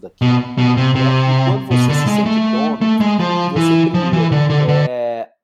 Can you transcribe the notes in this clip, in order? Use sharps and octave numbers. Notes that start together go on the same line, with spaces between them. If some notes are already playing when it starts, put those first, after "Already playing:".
B2
B2
C3
C3
B2
D3
G#3
A3
A3
G#3
F3
E3
F3
E3
D3
D3
D3